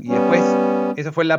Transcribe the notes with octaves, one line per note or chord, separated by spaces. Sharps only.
G3 B3 C#4